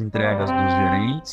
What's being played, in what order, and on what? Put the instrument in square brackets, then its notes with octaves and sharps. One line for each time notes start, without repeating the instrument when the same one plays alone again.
[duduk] G3
A#3
G3
C3
C4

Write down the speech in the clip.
entregas dos gerentes,